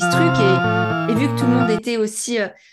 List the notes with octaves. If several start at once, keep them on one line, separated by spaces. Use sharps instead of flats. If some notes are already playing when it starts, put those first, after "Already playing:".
Already playing: F3 F5
C3
F3
A2
E3
A#2
F3
F5